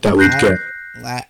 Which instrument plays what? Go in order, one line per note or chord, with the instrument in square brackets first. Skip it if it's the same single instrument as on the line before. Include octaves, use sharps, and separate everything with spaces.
[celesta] F#6 G6 A#6 C7